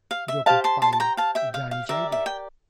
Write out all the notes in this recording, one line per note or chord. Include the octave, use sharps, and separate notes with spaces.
F5
E5
G4 C5 F5 A5
A5 C6
A5 C6
A5
G5 A#5
F5 A5
E5 G5
F5
F5
G4 A#4 D5 E5
E5
G5